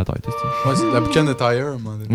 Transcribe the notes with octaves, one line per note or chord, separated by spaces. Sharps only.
A#4 D5